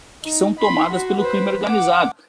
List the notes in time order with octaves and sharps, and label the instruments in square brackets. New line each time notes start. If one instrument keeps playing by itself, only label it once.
[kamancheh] D#4
B5 C6
F#4
B4 C5
F#5 D6